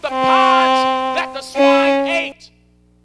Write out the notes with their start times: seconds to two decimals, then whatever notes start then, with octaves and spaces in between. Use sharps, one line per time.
0.12 C4
1.57 C#4